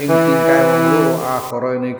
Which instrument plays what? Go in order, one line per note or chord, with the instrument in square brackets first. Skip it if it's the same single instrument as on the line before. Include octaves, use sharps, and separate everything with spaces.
[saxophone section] E3